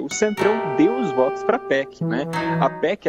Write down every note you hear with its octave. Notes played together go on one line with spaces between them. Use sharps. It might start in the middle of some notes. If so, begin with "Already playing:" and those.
F#5
B2 A3 G4 A#4
E3
F#3 D#4